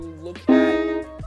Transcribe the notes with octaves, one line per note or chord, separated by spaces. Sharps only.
C4 D#4 E4 G#4